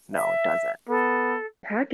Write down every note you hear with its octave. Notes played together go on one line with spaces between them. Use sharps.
E5
B3 A4